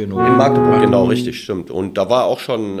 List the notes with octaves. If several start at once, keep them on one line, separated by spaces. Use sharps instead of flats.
A#2 F#4
B2 G#4